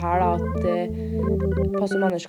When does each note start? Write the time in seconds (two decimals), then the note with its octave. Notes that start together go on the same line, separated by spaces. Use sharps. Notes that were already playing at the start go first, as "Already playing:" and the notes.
Already playing: E2
0.14 G4
0.20 A3 A4
0.34 B4
0.44 C5
0.55 A3 D5
0.89 E2
1.19 B4
1.23 G3 C5
1.40 C5
1.52 B4
1.57 G3 C5
1.74 D5
1.91 G3 F#5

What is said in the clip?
her, da, at eh, pastor Manders